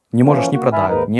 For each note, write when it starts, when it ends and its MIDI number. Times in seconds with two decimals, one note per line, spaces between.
0.25 0.50 52
0.25 0.50 53
0.25 0.50 58
0.25 0.50 61
0.53 0.69 58
0.53 0.69 66
0.73 0.86 39
0.73 0.86 76
0.73 0.86 80
0.73 0.86 81
0.73 0.86 83
0.73 0.86 89
0.89 1.03 39
0.89 1.03 44
0.89 1.03 63
0.89 1.03 70
0.89 1.03 71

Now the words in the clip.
Не можешь ни продать, ни